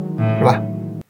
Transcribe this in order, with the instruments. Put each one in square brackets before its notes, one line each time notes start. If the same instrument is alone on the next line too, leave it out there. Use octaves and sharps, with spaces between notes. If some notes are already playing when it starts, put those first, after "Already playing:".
Already playing: [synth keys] D#3 E3 F#3 G#3
[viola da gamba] A2 [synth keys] C#3 E3